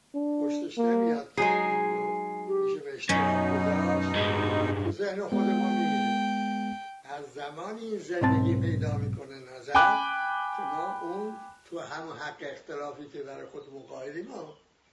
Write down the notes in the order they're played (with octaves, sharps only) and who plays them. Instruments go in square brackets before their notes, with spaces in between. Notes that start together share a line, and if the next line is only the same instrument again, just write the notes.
[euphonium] D4
A#3
[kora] F#3 D#4 [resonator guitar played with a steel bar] G#3 G#4 [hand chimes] G#5 C7
[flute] G4
[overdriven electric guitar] F#2 [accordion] B2 D#4 [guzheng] C#4
[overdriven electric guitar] G2 G#3
[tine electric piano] G#3 B3 [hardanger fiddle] G5
[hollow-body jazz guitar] B1 G#2 C4 A5
[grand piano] G5 G#5 B5 D6 F#6